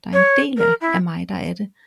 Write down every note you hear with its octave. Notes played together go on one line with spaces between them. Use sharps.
C#5
A#4
E4